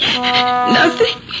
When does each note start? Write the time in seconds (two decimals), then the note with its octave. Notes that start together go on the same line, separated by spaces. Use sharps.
0.16 B3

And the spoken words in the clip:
Nothing.